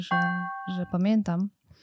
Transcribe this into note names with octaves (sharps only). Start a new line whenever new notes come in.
G5 C#6 G6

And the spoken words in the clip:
że, że pamiętam,